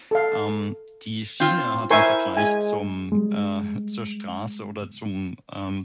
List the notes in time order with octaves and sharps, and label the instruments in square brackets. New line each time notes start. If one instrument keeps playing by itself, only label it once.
[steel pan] A4 F5
[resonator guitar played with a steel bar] C4 F4
[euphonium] E4 [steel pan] A#4 G#5 C#6 [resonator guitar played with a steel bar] C5 E5
[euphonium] G#3 [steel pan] G#5
[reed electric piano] G3 G#3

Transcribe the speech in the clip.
Ähm, die Schiene hat im Vergleich zum, äh, zur Straße oder zum, ähm,